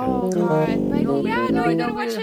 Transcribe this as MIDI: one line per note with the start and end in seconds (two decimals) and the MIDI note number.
0.06 0.19 36
0.22 0.34 54
0.35 0.46 53
0.49 0.65 51
0.67 0.92 31
0.93 1.06 27
1.08 1.19 49
1.22 1.34 29
1.35 1.44 46
1.48 1.59 33
1.65 1.80 52
1.84 1.92 27